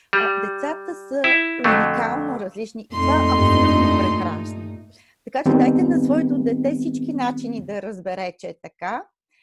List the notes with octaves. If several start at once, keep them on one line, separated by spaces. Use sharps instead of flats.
G3
E4
F2 D3 F#3 A3
F2 A#2 A3 D#4 C6
G2
D#3 G3 B3 C4